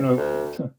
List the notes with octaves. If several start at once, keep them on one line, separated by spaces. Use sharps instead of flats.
D2